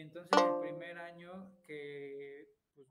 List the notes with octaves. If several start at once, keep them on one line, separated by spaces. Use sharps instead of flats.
F3 D4